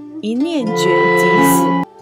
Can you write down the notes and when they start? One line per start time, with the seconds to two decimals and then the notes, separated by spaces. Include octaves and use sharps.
0.62 D3 F3 B5
1.37 C#4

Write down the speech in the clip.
一念绝即死，